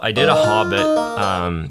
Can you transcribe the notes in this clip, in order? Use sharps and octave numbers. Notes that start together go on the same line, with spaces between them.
G2
D#3
F4
D#4
A#3
C5